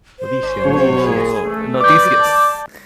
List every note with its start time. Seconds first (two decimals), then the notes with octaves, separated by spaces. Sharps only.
0.19 C5
0.60 F#3 C#5
1.03 G#4
1.44 A3
1.80 B4 D5 D6 G6
2.20 A5